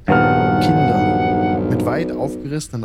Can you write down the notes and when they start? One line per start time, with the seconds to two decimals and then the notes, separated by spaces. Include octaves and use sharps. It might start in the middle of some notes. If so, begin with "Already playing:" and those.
0.08 D#1 B1 G2 D#3 F3 B3 F#5 F6